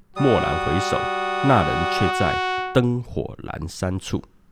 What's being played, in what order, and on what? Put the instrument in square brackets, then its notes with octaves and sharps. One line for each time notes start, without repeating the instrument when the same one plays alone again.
[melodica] G3 D#6 [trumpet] F#4